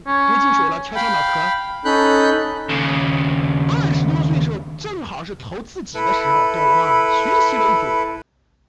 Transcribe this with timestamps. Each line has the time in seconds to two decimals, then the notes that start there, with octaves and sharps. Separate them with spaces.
0.07 C#4
0.95 F5 G5 B5
1.85 C#4 D#4 A4 B5 F#6 G6
2.69 D#2 C#3
5.95 E4 A4 B4